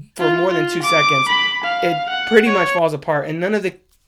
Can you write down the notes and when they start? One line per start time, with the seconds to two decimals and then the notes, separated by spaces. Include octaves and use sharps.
0.19 F4
0.51 F4
0.83 D6
1.28 B5
1.64 F5
2.10 F#5
2.47 C#5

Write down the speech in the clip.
for more than two seconds, it pretty much falls apart, and none of the